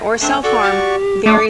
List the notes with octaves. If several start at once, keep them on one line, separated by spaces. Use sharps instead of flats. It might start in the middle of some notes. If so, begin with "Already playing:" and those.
A3 C4 D4
F#4 A4 D5 C#6
G4
F#2 A3 D4 D6